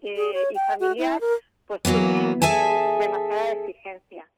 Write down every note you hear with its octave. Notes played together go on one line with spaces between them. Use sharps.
G#4
C#5
G5
F#4
E4
A#4
E3 F#3 A#3 B3
G#4 A4 E5 G#5 A5